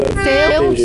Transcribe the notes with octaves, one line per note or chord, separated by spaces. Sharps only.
G4